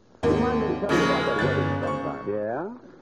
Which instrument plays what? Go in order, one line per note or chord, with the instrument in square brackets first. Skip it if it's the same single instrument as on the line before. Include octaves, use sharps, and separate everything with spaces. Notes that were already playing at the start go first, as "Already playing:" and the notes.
[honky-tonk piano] G#1 D#2 A#4
[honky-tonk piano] D#2 F3 [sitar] C#3 G#3 A#3
[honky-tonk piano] G1 F#6 A6
C5 C#6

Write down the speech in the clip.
Remind me to tell you about that wedding sometime. Yeah?